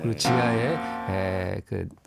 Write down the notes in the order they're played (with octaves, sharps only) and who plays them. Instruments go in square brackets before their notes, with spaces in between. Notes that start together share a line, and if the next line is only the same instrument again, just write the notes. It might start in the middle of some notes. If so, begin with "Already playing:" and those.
[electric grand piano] F#2 F3 A#3 C4 F5 F#5